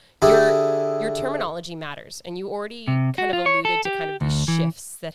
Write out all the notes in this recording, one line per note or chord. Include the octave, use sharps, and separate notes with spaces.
D3 E4 G4 G#4
C3
F#4
F4
C#5
A4
G4
D2
E3